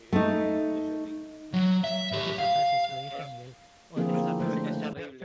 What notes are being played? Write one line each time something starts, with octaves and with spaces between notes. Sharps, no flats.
A3 D#4
F#3
E5
A2 G4
F5
D3 F3 A#3 C4 E4 G#4
D3 A3 C5